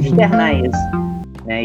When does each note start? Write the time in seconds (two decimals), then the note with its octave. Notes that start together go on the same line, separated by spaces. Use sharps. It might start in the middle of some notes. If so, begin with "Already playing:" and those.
Already playing: D3
0.12 F3
0.32 A3 F5
0.53 F2
0.73 F2 G5
0.93 F3